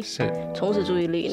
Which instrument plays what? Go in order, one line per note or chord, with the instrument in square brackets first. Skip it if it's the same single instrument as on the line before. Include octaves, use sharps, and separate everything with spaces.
[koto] E3 [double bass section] B3 [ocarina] D5
[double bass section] E2 B3 C4 [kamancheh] D4 A4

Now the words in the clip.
是，重拾注意力。